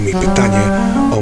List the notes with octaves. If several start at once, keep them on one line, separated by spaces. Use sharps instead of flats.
F#3
G3
G3
A#3
C#4